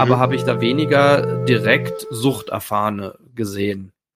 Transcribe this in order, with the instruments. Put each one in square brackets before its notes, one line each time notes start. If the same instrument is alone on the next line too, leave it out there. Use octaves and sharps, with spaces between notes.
[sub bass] B2 [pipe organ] F3 [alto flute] A4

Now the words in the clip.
Aber habe ich da weniger direkt Suchterfahrene gesehen,